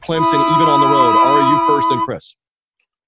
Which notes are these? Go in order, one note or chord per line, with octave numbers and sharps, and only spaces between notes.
E4 B5 D#6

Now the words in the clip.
Clemson even on the road. Are you first and Chris?